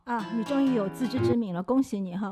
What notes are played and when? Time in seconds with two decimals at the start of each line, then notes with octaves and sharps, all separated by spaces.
0.19 F3 E4 A5
0.46 C#4 E4 D5
0.66 E2
1.01 C#4 G5
1.17 A#2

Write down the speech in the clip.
啊，你终于有自知之明了，恭喜你哈！